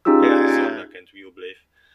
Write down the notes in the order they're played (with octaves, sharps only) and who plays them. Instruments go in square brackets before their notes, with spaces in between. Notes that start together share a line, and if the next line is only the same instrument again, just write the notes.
[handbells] C#4 D#4 F4 G4 G#4 E6